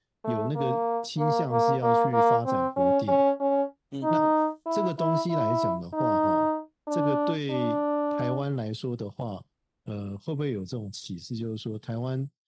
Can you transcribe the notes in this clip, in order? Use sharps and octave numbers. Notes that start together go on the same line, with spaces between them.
A3
A#3
A#3
A#3
A#3
A#3
C4
C#4
C#4
C#4
D#4
E4
E4
E4
D#4
D4
D4